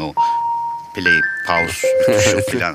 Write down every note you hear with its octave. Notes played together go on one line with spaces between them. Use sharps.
A#5
G6
A6
C7
C5